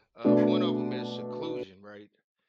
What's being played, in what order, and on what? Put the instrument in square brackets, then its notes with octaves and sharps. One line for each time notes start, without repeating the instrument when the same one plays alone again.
[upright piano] B2 A3 D4